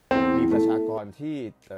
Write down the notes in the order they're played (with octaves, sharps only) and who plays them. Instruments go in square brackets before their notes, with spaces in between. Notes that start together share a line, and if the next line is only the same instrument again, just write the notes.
[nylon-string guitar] E2 [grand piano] C4
[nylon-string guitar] A3